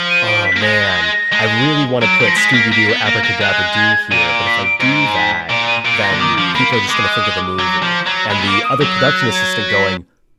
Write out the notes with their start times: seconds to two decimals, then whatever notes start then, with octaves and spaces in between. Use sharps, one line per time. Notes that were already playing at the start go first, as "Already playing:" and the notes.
Already playing: F3
0.10 D#7
0.28 D7
0.45 B6
0.57 A#3
0.62 G#3 A#6
1.32 G#3
2.01 F#3 D7
2.20 F3
2.28 A#6
2.36 G#3 B6
2.54 A#3
2.72 A#3 B6
2.90 B3
3.06 A#3 A#6
3.24 A#3
3.41 G#3 F#6
3.76 G#6
4.11 A#2 D#7
4.29 D7
4.46 B6
4.64 D7
4.81 G#2 D7
5.16 B6
5.50 A#2 D7
5.67 D#7
5.85 A#2 D7
6.03 A#6
6.10 D3
6.20 D#3 D6
6.38 F3
6.55 A#3 B5
6.73 B3
6.89 G#3 D6
7.13 D#6
7.37 D6
7.59 F#3
7.82 F3
8.06 F#3
8.29 G#3 B5
8.39 B3
8.47 A#3 D6
8.64 D#6
8.81 F#3
8.98 F#6
9.34 G#6
9.69 B6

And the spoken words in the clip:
oh man, I really want to put Scooby Doo Abracadabra Doo here, but if I do that, then hmm. people are just going to think of the movie. And the other production assistant going,